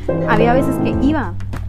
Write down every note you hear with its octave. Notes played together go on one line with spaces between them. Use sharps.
E3 C5
D#5
E3
C5
A2 A4
A2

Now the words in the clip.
había veces que iba